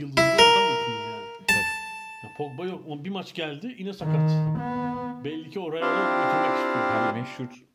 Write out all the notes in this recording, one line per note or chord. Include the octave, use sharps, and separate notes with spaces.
E4
A#4
A5
D#3
B3
C4 D4 E4 F4 G4 F5